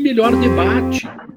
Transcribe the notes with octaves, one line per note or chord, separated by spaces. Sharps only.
F2 C4 G4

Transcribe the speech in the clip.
melhor debate,